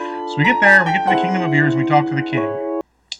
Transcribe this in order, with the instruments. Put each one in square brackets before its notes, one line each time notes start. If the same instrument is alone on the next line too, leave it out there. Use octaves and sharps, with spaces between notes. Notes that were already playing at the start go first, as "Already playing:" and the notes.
Already playing: [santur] D4 F4 A4 [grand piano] B5
[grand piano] A#5
G#5
G5
[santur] C4 E4 G#4 C5 [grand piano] F#5
[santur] E4 G#4 C#5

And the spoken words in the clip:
So we get there. We get to the Kingdom of Beers. and We talk to the King.